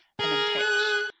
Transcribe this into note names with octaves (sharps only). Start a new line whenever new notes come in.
G#4 A#4
F#6